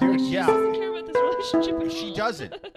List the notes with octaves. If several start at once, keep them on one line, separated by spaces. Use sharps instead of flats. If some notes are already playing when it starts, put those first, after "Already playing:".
C4
A4
B4
E4